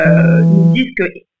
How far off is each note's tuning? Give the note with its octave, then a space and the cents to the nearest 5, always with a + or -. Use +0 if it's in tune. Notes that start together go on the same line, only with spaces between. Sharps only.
E3 +15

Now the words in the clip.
nous disent que